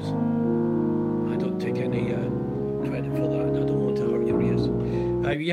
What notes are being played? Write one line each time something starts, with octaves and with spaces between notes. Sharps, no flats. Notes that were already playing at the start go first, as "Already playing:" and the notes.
Already playing: G#1
A#3
F3
G#2
G#2
F#3
B2
C#2
C#2
G#3
C#3
D#4
C#2
G#3
A#2
B1
B1
F3